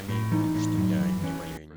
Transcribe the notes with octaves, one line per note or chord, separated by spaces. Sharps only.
A2
E3 D#4
A2
F#2
E3
E3 C#4